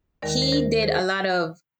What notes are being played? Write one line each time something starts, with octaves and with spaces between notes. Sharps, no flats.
D#2 D#3 G#3 A#4 D5
C5
A#4 D5
G#4 C5